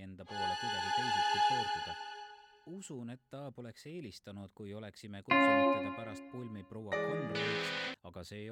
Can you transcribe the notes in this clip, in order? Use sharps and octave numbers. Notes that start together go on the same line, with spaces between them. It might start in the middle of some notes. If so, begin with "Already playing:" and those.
G#4 G#5 A5 F#6
C#4 F4
E3 G#3 G#4 D5 A#6
B3 C4